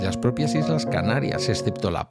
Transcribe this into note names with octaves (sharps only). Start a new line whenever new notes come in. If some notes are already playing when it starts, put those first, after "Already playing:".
Already playing: A#2 C#5
C5
A#2
C#5
D#5
C#5
C#3 C5
C5
F#3 C#5
C#5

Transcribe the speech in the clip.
las propias Islas Canarias, excepto La